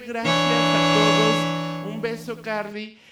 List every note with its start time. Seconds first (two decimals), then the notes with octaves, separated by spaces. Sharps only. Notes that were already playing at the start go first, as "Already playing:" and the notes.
0.25 E3 D4 C#5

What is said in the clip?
Gracias a todos. Un beso, Carly.